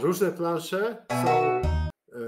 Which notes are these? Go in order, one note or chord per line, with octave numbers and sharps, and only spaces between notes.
B2 E5 G#5
B2 F#4 E5
D#2 D#4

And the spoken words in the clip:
Różne plansze są,